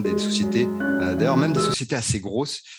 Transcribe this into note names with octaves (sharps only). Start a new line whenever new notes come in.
G#3
F#2
C#4 F#6
E3
G#3 E6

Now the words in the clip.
des sociétés D'ailleurs, même des sociétés assez grosses